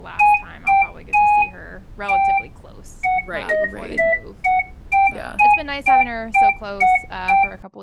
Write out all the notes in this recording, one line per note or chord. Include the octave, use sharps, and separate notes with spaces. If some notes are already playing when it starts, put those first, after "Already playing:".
G#5
G5
G#5
G5
F#5
D#5
E5
F#5
G5
G#5
G5
G5
F#5
G5